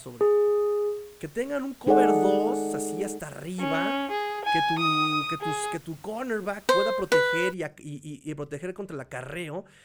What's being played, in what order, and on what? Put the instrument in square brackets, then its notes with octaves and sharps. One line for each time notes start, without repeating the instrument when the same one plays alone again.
[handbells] G#4
[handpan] G#3 D#4 G#4 A4 D5 F#5
[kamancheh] C#4
G#4
G#5
D#6
G#4
[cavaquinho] C5
B4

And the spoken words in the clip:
sobre. Que tengan un cover 2 así hasta arriba. que tu, que tus, que tu cornerback pueda proteger y, proteger contra el acarreo.